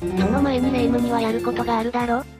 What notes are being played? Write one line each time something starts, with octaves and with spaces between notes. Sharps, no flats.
F3
F#3
E2 G3
C4
E2
C4
B2 C#4
C#4
B2
D4
D#2 C#4
C#4
F3
A3
D#2 A3